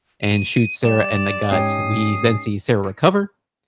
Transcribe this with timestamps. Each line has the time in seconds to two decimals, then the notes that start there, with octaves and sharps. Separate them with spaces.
0.23 D#7
0.84 G3 D5 E7
1.51 G#2 C#4 D#4 G4 G#5 D#6 C7